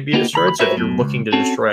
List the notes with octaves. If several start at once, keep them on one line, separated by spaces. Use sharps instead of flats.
A#3 B3 D#4 F4 G4
D2 A#5 B5
F#4 G4 A#4 B4 C#5 E5
B1 F#2 B2
C#2
C4 C#4 F#4 A4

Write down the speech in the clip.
be destroyed. So if you're looking to destroy